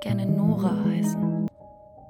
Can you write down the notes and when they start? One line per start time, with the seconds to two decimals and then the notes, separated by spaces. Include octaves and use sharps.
0.09 A#2 E4
0.29 D#3 G#3
0.43 A#2 E3
0.57 G3
0.65 B3
0.71 G#3
0.84 E3 G#3
1.04 D#4
1.23 E3